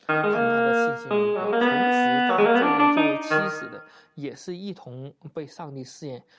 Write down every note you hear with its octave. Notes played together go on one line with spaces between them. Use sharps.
D#3
G#3
A#3
G#3
F#3
G#3
A#3
B3
F#3
G#3
A#3
B3
D4
D4
D#4
D#3